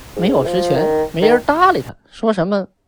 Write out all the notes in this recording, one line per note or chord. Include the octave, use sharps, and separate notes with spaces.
G#2
F3
D#3
D#3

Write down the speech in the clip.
没有实权，没人搭理他，说什么